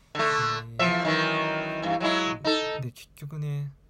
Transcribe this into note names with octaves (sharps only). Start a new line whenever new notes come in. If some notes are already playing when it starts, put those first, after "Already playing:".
D3 A3
E2 F3 E5
F#2 D#3 E3
E2 G2
F#3 G#3 E4
D#4 A4